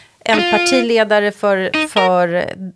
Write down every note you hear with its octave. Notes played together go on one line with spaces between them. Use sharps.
D#4
F4
D#4
A#4